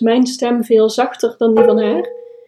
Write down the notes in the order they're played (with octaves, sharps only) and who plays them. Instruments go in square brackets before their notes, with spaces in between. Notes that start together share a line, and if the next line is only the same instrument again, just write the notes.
[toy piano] A#4 B4 G#5